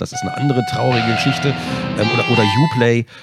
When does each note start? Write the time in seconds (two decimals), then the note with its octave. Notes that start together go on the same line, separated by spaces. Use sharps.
0.13 F#5
0.91 B1 E2 E5 F5 F6
1.63 C2 C4
2.01 E3 F3 G4 G#4
2.33 A5 B5 C7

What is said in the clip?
Das ist eine andere traurige Geschichte. Ähm, oder, oder Uplay,